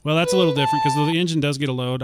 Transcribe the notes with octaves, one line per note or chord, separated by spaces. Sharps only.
B4
A5